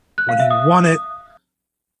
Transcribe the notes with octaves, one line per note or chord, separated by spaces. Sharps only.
F#6
F5
E5
D#6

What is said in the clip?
when he won it.